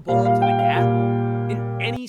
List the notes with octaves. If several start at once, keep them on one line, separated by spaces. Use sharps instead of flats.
A#2 G3 F5
F5
G5
F5
A#2 G3